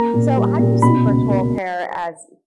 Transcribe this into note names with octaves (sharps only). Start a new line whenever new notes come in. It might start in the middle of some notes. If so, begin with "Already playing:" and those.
Already playing: A#3 A#5
A#2
G3
A#2
B2 B5
C#2
A#3